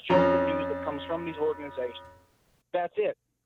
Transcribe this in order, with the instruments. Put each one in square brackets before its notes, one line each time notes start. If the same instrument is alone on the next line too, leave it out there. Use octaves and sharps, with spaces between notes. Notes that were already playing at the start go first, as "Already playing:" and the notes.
[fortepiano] F2 F3 C#4 A#5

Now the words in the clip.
is just the news that comes from these organizations. That's it.